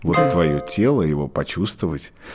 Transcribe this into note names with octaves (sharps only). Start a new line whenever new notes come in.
A4 C5 F5 C6 D#6 C7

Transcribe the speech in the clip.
Вот да. твое тело, его почувствовать,